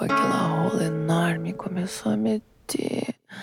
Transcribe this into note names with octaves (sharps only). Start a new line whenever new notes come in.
A3 C#4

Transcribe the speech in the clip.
aquela rola enorme e começou a meter.